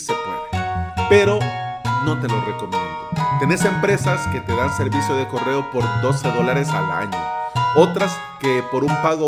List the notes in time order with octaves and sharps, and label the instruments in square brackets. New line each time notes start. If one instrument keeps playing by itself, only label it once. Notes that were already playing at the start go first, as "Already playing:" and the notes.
[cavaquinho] A#4 D#5 A#5 D#6
[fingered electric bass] F#2 [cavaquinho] F#4 C#5 F#5
[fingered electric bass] F2
[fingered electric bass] F#2 [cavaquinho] F#4 A#4 F5
[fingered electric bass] G#2
A#2
[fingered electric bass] B2 [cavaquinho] F#4 C#5 G#5
[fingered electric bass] A#2 [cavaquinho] B4 F5 G#5 B5
[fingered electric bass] B2
[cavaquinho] A#4 D#5 A#5 C#6
A#4 D#5 A#5 C#6
[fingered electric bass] F3
[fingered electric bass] D#3 [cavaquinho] G#4 D#5 F#5 B5
[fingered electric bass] C#3
F3
[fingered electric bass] F3 [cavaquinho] D#4 G#4 C#5 F#5
[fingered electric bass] D#3
C#3
B2
[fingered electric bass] C#3 [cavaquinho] D#4 A#4 F5
[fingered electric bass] F#2
[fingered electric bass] F#2 [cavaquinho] A#4 F5 B5
[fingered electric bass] F#2
G#2
[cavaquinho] A#4 C#5 F#5 A#5
A#4 F5 G#5 B5
[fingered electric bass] A#2 [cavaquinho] G#4 B4 F5 B5
[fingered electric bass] A#2
C#3
[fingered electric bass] D#3 [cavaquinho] F#4 A#4 D#5
[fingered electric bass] F3
D#3
[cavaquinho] A#4 F5 B5
A#4 D#5 F#5 A#5
[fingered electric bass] B2 [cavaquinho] B4 F5 B5
[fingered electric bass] F3
[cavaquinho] G#4 C#5 G#5 D#6
B4 D#5 G#5 B5
[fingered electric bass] D#3 [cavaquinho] A#4 D#5 F#5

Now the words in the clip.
se puede. Pero no te lo recomiendo. Tenés empresas que te dan servicio de correo por 12 dólares al año. Otras que por un pago